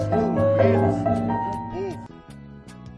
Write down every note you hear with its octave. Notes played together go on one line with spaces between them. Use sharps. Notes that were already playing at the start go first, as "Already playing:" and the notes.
Already playing: G#1 C5 E5
G#2 F3 A#3 E5 G5
G#1 C#5
G#2 G3 A#3 C5 E5
G#5
A#1 E5 G5
A#2 G#3 E5 G5
G5 A#5